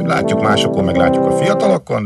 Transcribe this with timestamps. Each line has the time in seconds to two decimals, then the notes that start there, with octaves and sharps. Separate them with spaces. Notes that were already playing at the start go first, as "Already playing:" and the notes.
Already playing: C3 E3 G3
0.22 A3
0.92 C4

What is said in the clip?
látjuk másokon, meg látjuk a fiatalokon,